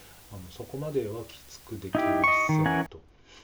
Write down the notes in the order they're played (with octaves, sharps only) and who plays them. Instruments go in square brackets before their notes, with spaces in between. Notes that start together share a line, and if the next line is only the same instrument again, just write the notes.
[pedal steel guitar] D#4 E4 G4
D#5 C#6
D#3
E3 C#4 A#4 F#5 G#5